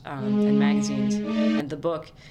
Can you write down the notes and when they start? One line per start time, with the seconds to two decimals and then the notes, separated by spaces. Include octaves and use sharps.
0.17 G#3
1.21 A3 D#4 D5